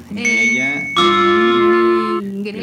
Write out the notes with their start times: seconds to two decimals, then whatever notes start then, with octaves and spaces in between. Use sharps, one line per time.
0.25 C#7
0.97 F4 D6 E6